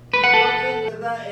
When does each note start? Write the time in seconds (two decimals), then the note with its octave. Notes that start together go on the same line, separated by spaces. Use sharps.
0.13 B4
0.24 F#5
0.34 A4